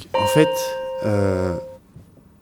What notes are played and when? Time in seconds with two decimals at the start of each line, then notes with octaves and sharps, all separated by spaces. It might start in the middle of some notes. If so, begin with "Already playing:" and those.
0.14 C5 A#5